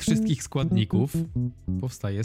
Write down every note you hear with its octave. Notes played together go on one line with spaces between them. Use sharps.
A3
E3
F#3
F#3
E3
B2
F#2